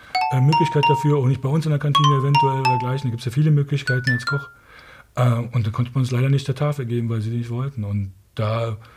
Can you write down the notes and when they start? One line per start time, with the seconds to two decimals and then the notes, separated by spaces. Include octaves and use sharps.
0.15 F#5
0.21 A5
0.53 A#5
0.83 A#5
1.95 C#6
2.04 C6
2.35 A#5
2.65 A5
3.87 F#6
4.07 A6
4.27 F6